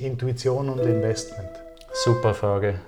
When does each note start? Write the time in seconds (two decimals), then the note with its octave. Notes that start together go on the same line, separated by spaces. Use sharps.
0.78 E4 B4 E5
1.90 C5